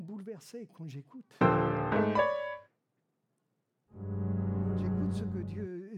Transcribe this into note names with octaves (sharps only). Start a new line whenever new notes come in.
D#1 D3 F3 C5 G5 E6
G#2 A3
C#5 D5 B5
F1 G2 F#3 G#3